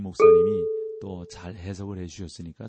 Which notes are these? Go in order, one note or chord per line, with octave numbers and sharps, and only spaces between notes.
G#4 A4